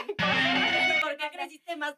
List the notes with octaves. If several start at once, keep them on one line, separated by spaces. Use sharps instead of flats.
F#3
C4
F#5
F#5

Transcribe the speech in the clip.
Como Mary, ¿por qué creciste más?